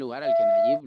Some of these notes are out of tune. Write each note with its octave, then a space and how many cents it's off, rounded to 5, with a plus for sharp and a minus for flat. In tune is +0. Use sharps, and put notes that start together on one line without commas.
E5 +25